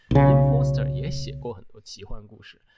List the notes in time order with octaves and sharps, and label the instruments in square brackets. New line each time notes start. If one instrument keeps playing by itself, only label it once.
[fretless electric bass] B1 C#3